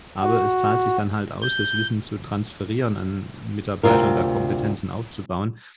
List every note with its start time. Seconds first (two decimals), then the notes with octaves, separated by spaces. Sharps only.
0.21 F#4
1.42 G6
3.83 D2 G2 C3 F4 A#4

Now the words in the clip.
aber es zahlt sich dann halt aus, das Wissen zu transferieren an Mitarbeiter und da Kompetenzen aufzubauen.